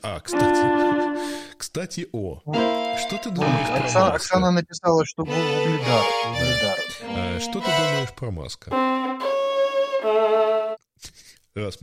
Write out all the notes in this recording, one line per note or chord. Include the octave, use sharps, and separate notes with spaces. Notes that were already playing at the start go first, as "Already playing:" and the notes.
D4 F4
A#3 E4 C5 F5
B1 G5 G#5
B3 A4 B4
G#4 A#4 D5 F5 G#5 C#6
D5 A6
A#3
B4 C5 E5 F#5 B5
C4
C#5
A3